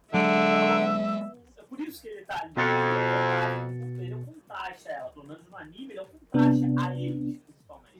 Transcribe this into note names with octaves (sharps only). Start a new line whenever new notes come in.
D3 F#3 G#3 E5
F2 B2 A6 C#7
C3 B3 D4